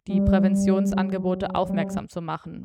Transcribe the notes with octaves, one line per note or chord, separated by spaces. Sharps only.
G3
F#3
G3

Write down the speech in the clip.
die Präventionsangebote aufmerksam zu machen.